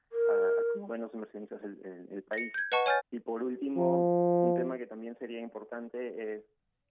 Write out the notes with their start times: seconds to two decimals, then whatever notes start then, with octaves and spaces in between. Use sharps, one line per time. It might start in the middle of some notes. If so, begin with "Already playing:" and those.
0.12 A#4
2.33 A#6 C#7
2.54 G6 G#6
2.72 B4 D#5 F#5 A5 C#6
2.86 C#5 G#5 F6 G6 A6
3.77 F3